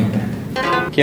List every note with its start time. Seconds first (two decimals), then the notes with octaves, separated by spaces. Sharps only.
0.56 C4
0.63 A2 F3 G#3 C#4
0.72 B3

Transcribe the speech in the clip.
entendem. Que